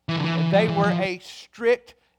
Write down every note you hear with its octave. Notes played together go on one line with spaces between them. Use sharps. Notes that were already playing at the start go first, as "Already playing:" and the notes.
E3
D3
E3
E3
F3
E3
F3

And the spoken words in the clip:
and they were a strict